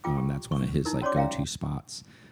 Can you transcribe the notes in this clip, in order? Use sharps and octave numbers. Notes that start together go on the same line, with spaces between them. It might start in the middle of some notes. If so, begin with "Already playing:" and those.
F4 G5 D6
G4
C#6
D#4 E4 A#4
C#4 F#4 C#5 D5 C6 D6
C#4 E5 F5 G5 A#5